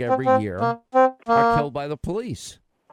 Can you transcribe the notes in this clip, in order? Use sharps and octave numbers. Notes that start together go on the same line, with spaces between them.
C4
C4
A#3
C4
A#3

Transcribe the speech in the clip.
every year are killed by the police?